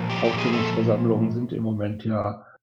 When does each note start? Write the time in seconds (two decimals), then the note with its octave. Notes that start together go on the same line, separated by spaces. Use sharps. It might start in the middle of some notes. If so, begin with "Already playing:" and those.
Already playing: A#2 F3 A#3
0.09 G4
0.25 G4
0.38 G#4
0.53 A4